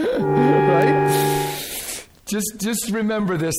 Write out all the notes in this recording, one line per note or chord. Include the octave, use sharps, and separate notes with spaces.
D3 F#4 G4 A#4 G#5